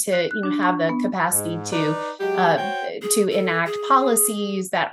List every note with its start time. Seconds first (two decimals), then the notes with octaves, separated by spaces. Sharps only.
0.12 F#6
0.31 F#6
0.43 D4
0.63 C#6
0.89 B3
1.32 G#2
1.71 D#4 B4 D5
2.20 F#3 G#3 G4
2.57 F#4 C5 C#5 G5
3.02 G#4
3.31 A4
3.66 G#4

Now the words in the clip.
to you know have the capacity to uh, to enact policies that